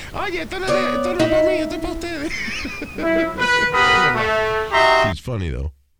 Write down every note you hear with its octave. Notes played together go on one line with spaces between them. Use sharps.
B3 C#5 D5
D#4 E4
E4
B4
B3 G4 A#4 B4 B5 D#6
A3
D#4 F#4 G4 E5 A#5 C6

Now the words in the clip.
Oye, esto no es, de- esto no es para mí, esto es para ustedes. es verdad. She's funny though.